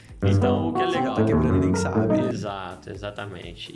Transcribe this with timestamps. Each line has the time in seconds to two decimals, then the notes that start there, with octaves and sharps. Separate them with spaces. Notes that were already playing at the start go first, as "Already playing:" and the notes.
0.23 G2
0.42 B3
0.75 F#4
0.95 C4
1.18 A2
1.32 D#2
1.50 F#2
1.74 A#4
1.95 A2
2.10 D#4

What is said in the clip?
Então, o que é legal. Você já tá quebrando e nem sabe. Né? Exato, exatamente.